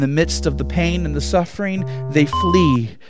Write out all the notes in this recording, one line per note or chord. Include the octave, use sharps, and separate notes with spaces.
C#2
C3
E2 C6